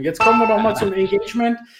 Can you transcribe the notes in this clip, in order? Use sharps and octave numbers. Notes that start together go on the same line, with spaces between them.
A5 E6 E7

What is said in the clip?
Jetzt kommen wir nochmal zum Engagement.